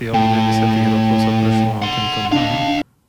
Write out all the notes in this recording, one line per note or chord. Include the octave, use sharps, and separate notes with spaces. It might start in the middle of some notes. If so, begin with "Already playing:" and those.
A2 G5
F#5 C6
D4 D#5 F5